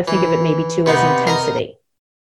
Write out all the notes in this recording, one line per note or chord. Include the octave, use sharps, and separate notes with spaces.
E3
C3 B3 D#4
A#4 D#5 A#5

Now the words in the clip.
of think of it maybe too as intensity.